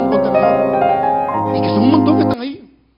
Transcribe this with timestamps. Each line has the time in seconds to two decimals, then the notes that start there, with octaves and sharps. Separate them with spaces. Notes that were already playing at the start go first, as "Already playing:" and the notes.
Already playing: C#2 C3 G3 C4 F5
0.12 C#5
0.34 D#5
0.43 F5
0.73 G5
0.81 F5
0.89 G5
1.03 G#5
1.28 C6
1.34 G#2 F3 C4 F4 A#5